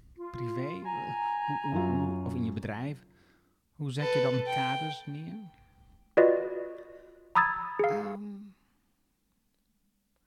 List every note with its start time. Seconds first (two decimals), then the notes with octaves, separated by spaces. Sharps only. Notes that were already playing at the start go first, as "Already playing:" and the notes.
0.18 F4
0.85 G#5 A#5
1.72 F#2 F#3 F4
4.00 A4 B4
4.47 G5
6.17 F4 F#4 B4 D5 D#5
7.35 A#5 B5 D#6 E6 G#6 A6
7.79 G#4 F5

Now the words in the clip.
privé hoe, hoe, hoe, of in je bedrijf? Hoe zet je dan kaders neer? Um,